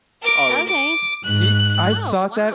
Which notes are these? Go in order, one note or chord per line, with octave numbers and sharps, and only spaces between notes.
A#4 D6
D6
G#2 F#6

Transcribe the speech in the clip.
It's already Okay. he I Oh, thought that.